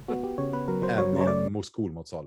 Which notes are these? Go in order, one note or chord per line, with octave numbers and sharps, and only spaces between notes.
B3 F#4
B3 G4
C#3 C#5
B3 B4
F#3 A#4
F#3 C5
F#3 C#5
C#3
C#5
A3 D5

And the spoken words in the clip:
än i Ja. en mo- skolmatsal.